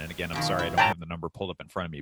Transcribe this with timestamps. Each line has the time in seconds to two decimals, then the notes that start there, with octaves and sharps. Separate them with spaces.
0.33 F2 B2 D#3
0.59 E4
0.78 A#2 G4 C#5 G5 A5 A#5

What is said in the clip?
And again, I'm sorry I don't have the number pulled up in front of me,